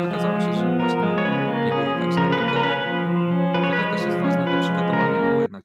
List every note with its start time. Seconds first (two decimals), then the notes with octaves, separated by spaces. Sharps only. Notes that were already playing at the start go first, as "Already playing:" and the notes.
Already playing: F3
0.11 G#3
0.33 F3
0.57 B3
0.79 F3 A#4
1.03 G#3
1.18 C#5
1.25 C#3 B4
1.48 A#3
1.71 C#4 G#4
1.95 F3
2.17 C#3 A#4
2.32 B4
2.40 A#3
2.48 B4
2.56 A#4
2.63 C#4 B4
2.86 F3
3.09 F3
3.31 C#4
3.54 F3 B4
3.64 C#5
3.73 B4
3.78 G#3
4.01 F3
4.24 C#4
4.46 F3 B4
4.69 G#3
4.93 C#3 A#4
5.15 A#3